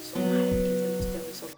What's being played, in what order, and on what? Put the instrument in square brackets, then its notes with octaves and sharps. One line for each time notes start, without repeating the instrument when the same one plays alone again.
[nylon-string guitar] F#3 B3